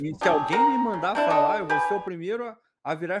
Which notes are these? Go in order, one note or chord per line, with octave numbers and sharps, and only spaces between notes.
F#3 D4 G4 G#4
C4 A#4 F#5 A#5
C#3
C3 D4 E4
D4 A4 D#5
G4 B4 G#5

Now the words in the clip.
Ou, se alguém me mandar falar, eu vou ser o primeiro a, a virar e